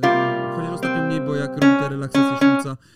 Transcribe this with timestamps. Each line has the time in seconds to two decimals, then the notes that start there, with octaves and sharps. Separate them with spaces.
0.03 C3 G3 A#3 F4
0.83 C4
1.62 C#4
2.14 C#4
2.41 C#4